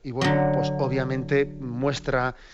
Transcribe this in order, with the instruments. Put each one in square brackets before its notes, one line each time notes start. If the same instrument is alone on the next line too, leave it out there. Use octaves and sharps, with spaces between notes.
[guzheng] D3 F#3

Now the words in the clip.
Y bueno, pues obviamente muestra,